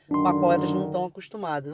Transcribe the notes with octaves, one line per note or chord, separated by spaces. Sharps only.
F#2 D3 D#3 D4 C6